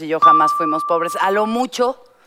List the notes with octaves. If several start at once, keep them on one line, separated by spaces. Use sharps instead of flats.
D6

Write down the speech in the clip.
y yo jamás fuimos pobres. A lo mucho